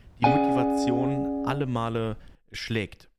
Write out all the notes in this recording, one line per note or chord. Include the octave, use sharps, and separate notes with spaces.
C#4 G#4 D5 F#5 G#5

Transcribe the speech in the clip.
die Motivation alle Male schlägt.